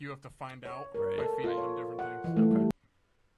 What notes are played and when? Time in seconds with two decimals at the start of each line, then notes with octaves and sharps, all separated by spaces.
0.65 C#5
0.95 A#4
1.18 A4
1.44 F4
1.58 C#5
1.99 F#5
2.24 E3
2.37 A3
2.51 G3